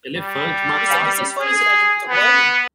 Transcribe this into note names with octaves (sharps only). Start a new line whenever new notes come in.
G3
G#4
B3